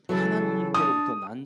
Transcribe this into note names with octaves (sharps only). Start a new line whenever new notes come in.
C#3 E3 F#3 A4
D4 D#6